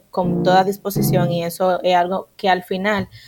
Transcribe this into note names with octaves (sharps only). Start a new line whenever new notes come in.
D3 F3 A#3 C#4
C#3 E3 G#3 B3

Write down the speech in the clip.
con toda disposición y eso es algo que al final